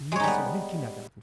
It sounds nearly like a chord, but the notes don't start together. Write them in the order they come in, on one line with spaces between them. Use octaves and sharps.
G#3 C#5 D#4 G3 B3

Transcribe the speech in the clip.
Lust zu lernen, wie im Kindergarten